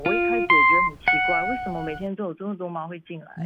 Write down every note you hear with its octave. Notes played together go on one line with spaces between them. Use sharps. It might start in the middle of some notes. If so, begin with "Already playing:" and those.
F4
C6
F#5